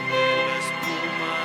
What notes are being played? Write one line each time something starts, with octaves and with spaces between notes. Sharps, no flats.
C5